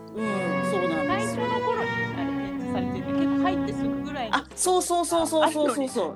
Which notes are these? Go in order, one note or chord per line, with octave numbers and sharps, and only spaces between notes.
C#3 F#3 B3 C#5
A#2 A#3
B4
A#2 F#3 A#3 A#4
C#4
F#2 C#3 G3 B3
C#4
E2 B2 G3 B3
C#4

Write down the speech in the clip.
うん、そうなんで最すよ、ね。初の頃にあれ展示されてるんだ結構入ってすぐぐらいにあ、そうそうそうそうそうそうそう。